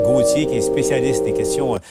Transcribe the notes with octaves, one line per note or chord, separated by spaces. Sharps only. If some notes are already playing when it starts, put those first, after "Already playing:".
Already playing: C3 F#3 C4 D#4 A#4 D5
G4 A#4